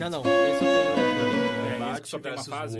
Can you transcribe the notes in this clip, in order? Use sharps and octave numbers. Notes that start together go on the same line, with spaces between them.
C#4 F4 C#5
C#4 F4 C#5
B3 D#4 B4
A#3 C#4